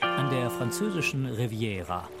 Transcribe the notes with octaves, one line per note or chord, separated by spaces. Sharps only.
F3 F4 D5 G5